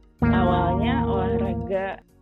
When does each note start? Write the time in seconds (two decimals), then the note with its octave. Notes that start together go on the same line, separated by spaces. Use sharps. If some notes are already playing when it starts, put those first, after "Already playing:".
0.22 A1 D#2 A2 A#3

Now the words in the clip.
Awalnya olahraga